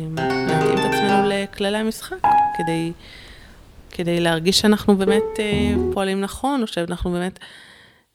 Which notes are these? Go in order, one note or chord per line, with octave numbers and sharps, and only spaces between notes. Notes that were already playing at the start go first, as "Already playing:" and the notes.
C3
F#4
D#3
G#3
A5
G5
G3
G#5
A4
E2
F#4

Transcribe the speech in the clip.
להתאים את עצמנו לכללי המשחק, כדי, כדי להרגיש שאנחנו באמת אה, פועלים נכון, או שאנחנו באמת